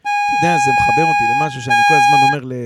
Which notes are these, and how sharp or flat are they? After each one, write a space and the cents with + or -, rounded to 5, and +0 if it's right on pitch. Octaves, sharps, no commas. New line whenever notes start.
G#5 -20
G#5 -25